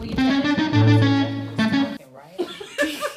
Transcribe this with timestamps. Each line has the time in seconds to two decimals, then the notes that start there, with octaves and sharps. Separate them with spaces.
0.18 C4
0.30 C#4
0.44 D4
0.59 D#4
0.73 A2 D4
0.87 D4
1.02 C#4
1.59 A3
1.73 C#4